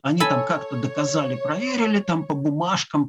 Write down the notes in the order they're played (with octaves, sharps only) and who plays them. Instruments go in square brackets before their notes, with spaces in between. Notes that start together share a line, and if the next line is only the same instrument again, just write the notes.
[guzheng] A4 G#5 B5 [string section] C#5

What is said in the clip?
они там как-то доказали, проверили там по бумажкам,